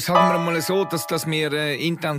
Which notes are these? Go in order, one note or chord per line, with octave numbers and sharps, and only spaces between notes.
D5 E5 G#5 B5 D6 D#6